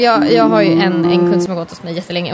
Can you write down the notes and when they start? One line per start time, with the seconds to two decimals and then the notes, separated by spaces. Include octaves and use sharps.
0.15 D3
0.28 E3
0.40 D3
0.46 F3
0.53 E3
0.66 E3
0.78 F3
0.91 E3
1.04 F3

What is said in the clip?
Jag, jag har ju en, en kund som har gått hos mig jättelänge.